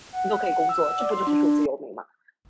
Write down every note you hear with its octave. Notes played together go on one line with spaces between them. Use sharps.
F#5
E6
D5
C6
D4